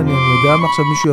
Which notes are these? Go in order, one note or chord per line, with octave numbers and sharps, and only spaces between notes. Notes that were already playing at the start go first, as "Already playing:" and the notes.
Already playing: F2 C3 F3
C6 D6
B5 C#6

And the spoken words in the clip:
אני, אני יודע מה עכשיו, מישהו